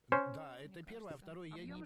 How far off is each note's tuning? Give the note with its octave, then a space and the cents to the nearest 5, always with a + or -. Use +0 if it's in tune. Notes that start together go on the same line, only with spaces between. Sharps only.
C#4 +0 C5 +0